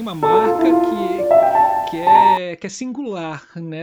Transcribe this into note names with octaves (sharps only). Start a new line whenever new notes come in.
A4
A4
F4
E4
F4
D5
E5
G5
A5
A5
A#5